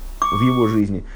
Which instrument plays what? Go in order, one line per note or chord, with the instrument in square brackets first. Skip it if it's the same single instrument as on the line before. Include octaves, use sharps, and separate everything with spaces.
[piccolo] C#6 [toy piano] D6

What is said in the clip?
в его жизни.